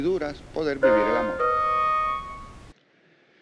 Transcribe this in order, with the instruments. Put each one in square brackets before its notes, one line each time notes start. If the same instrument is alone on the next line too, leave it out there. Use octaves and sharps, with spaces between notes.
[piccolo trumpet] D#4 [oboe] F4 [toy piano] C5
[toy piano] B4 [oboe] D#5 [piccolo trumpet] C#6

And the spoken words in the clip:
duras, poder vivir el amor.